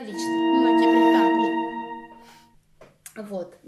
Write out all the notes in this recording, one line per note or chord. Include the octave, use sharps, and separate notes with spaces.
A#3 E4 A#5